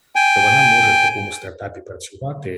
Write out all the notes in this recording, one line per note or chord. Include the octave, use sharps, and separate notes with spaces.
G5 G#5